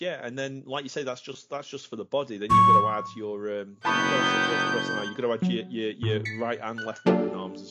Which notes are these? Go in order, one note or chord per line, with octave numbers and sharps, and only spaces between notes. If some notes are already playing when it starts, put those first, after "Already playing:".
A2 F#3 C#6
F#1 D#3 B3 E4 A5 B5 C#6 G6
F#3
A2
A6 B6 C#7
F#6
F#3 A#3 D4 F4 G4 A4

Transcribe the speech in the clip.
yeah, and then like you say, that's just that's just for the body. Then you've got to add your um, go onto the Forge World Wrestling now. You've got to add your, your your right and left weapon arms as